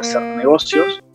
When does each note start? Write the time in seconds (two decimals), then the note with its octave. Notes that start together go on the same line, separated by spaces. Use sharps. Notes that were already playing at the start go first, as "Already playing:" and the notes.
0.01 A#3
0.72 G4